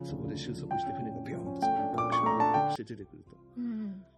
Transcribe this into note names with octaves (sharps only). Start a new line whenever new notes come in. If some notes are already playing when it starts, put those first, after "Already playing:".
Already playing: C#3 F3
D2
D2
C#3
F3
F3 G5
C#4
A2
A2
F3
C#4
A3 G5
D4
A#2
D6
A#2 C#6
A3 A#5
D4 A5
D3 G5